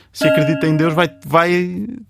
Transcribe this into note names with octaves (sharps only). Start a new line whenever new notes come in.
C#4 D#5 F6 G#6 E7 F7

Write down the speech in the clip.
se acredita em Deus, vai, vai